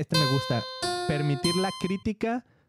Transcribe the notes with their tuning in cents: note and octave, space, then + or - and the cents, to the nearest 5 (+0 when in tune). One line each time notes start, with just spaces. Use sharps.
C5 -20
F4 +30
C6 -15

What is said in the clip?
este me gusta. Permitir la crítica